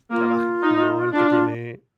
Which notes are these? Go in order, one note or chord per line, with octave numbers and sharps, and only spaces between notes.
A#3 F4
D#4
D4 F4
F4